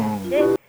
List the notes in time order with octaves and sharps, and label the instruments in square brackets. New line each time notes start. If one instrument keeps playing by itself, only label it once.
[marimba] F4
[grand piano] B2 B3 D4 [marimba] E4 G4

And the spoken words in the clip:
で